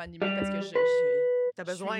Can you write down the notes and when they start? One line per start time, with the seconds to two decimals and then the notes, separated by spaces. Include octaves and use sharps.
0.22 G3
0.75 B4